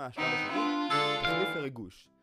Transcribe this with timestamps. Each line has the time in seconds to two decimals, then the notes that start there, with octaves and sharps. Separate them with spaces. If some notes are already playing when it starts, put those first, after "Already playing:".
0.17 D#3 B3 C4 D#4
0.52 D4 F4
0.90 D3 G#3 D4 A4
1.25 D#2 D3 E3 F5